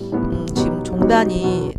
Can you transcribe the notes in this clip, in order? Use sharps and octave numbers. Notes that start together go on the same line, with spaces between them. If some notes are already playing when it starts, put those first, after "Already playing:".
Already playing: A2 G3 B3
A2 G3 B3
B2 F#3 B3 D#4 G4
B2 F#3 B3 D#4 G4
E2 B2 F#3